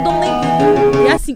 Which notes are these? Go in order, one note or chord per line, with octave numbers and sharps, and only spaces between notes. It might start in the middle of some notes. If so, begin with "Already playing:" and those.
Already playing: E3
D#4
B3
E3
C#3
C#3
C#3